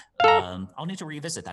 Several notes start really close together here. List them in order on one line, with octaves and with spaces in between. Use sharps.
F5 A4 A#5